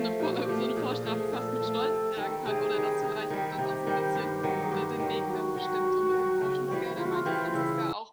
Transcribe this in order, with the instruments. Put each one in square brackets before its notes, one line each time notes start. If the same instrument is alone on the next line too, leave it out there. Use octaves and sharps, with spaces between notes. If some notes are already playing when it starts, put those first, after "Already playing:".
Already playing: [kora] F3 A3
[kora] A#2 [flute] G4
[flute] F#4
G4
[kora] F3 A3
[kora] A#2 [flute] G#4
[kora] F3 A3 [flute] G#4
[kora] A#2 [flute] A4
[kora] F3 A3
C3
D#3 G3
[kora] C3 [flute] G#4
[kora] D#3 G3
C3
D#3 G3
[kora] C3 [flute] G4
[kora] D#3 G3
G2
D#3 F#3
[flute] G#4
[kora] G2 [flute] G4
[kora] D#3 F#3
[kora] G2 [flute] F#4
[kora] D#3 F#3 [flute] F#4
[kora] G2
D#3 F#3
C#3
E3 G3 C4
[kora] C#3 [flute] F4
[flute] F#4
F4
[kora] E3 G3 C4
[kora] C#3 [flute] E4